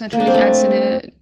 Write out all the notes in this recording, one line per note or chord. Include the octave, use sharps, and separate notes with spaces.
A#3
D4
C4
A3